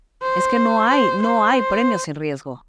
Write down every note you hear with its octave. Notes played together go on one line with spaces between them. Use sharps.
C5
C5
C5